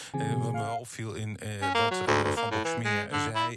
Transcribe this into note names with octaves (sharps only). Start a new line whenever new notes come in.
C#3 E3 C4 G#4 G#5
B2
F5
C#4
A#3
F#3
D2
D2
A#3
A2
E3
G#3
D3
E4